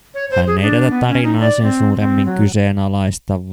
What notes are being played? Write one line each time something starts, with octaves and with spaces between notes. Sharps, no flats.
C#5
C5
G#4
D4
B3
C#4
D#4
D5
C4
C4
F#3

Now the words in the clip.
hän ei tätä tarinaa sen suuremmin kyseenalaista,